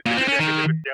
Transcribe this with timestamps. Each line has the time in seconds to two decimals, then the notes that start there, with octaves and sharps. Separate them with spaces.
0.06 A#2
0.17 C4
0.28 C#4
0.39 D#3